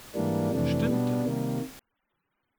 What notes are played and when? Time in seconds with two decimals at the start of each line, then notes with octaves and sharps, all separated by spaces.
0.15 G#2 E3 G3 A#3 D4
0.52 F2 C3 E3 A3 D4
0.87 B2 G3 B3 D4
1.24 C3 D#3 G3 A#3